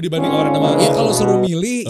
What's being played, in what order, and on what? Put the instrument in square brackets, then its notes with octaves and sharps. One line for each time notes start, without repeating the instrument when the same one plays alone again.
[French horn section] G#2 D3 C4 C#4 F4
C#3 E3 G#3 A#3 D4
B2